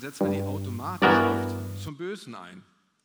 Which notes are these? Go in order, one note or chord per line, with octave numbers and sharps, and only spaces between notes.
G2
G2 E3 B3 F#4 A#4 D5